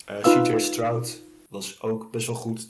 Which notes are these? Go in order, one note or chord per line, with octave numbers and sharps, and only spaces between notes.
D#4 F4 B4 F5 E6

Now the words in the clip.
CJ Stroud was ook best wel goed.